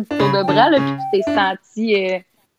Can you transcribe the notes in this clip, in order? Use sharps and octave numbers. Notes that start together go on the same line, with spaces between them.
D4
C#3 C#4 B5
G5
D3 D4 A5
C#3 C#4
G5
E5
D4
C#4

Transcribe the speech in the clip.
du tour de bras, là, puis tu t'es senti euh,